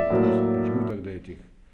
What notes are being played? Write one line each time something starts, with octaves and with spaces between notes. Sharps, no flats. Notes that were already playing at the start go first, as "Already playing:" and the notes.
Already playing: D5 E5
A2 F#3 A#3